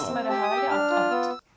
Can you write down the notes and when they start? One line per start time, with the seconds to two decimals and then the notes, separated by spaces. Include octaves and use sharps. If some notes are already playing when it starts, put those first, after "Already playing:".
Already playing: E6
0.10 C4
0.29 G4 E6
0.43 D#6
0.50 G4
0.57 E6
0.70 D4 F6
0.91 F4
1.10 B3 E6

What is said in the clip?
som är det härliga, att, att